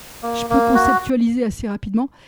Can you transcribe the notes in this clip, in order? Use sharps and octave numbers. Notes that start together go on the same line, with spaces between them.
A#3
A#3
F#4